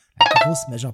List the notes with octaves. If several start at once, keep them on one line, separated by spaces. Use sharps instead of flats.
A#5
G#5
D#5
A5
E5